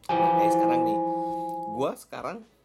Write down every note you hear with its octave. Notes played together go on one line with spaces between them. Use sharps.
E3 F3 G3 G#5